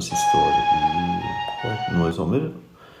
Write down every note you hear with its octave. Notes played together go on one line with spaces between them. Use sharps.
G#5
G#5
A#5
F#5